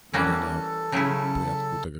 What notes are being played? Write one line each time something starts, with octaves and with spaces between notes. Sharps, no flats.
E3 G3 A#3 C#4 F#4 A4
C#3 F#3 A3 C#4 E4